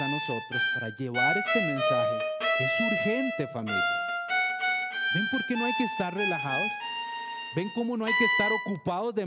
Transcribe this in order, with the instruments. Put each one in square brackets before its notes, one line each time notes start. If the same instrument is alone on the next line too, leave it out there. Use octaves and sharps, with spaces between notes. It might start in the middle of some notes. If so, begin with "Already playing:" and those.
Already playing: [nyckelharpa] A5
G5
F#5
E5
D#5
E5
F5
F#5
F#5
G5
A5
G#5
G#5
A#5
B5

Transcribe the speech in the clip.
a nosotros para llevar este mensaje que es urgente, familia. ¿Ven por qué no hay que estar relajados? ¿Ven cómo no hay que estar ocupados de